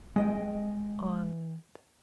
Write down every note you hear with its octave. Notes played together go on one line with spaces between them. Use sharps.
G#3 D#5 G5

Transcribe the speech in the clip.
und